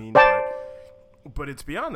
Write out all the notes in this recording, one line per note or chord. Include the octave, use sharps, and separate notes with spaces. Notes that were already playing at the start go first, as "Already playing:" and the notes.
C5 D5 G5 A5